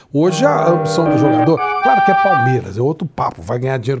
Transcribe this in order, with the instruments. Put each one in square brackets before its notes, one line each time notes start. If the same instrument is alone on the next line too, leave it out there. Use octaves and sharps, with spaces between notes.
[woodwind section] G2 D#3
[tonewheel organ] D#4 D5 G5
[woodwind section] G#4 F#5 [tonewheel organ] D6
[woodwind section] G5